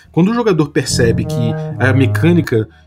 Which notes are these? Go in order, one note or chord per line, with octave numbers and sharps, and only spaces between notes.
F1
D#3
G#2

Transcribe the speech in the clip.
Quando o jogador percebe que a mecânica